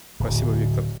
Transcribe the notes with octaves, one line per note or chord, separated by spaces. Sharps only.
D1